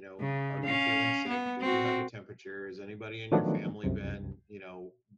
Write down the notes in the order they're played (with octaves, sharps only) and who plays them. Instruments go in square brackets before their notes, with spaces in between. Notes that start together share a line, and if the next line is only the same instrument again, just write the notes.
[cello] C#3
C#4 F5
B3
C4 F#4
[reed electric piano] D#3 F3 F#3 A3 B3 D4
C2 F#2 C3